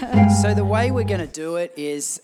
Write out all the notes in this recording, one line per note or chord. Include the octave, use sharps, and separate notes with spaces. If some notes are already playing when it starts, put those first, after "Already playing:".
G2 G#3 D#4 F5 G5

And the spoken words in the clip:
so the way we're going to do it is.